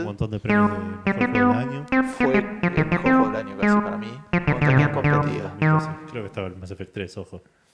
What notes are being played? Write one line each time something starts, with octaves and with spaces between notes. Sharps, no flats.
G#3
G3
B3
B3
C4
B3
G#3
F3
D#3
F3
C4
G#3
F3
D3
D3
C3
D3
D3
D#3